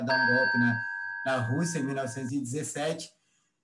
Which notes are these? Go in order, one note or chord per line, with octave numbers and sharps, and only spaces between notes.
A#5 G6 G#6